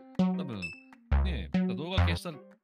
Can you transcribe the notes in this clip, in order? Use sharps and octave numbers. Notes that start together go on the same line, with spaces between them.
F#3
E7
C#2
F#3
F2